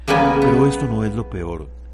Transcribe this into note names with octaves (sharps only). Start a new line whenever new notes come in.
C#3 G3 A#3 B3 G#5
B3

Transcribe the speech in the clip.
Pero esto no es lo peor.